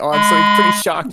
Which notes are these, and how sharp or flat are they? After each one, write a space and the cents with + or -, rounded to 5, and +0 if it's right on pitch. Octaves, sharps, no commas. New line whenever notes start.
G#3 +0 B5 +40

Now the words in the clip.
on, so he's pretty shocked